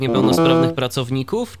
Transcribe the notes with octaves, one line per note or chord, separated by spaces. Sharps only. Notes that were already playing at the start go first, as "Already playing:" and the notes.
A#2
G2
A2
F2
E3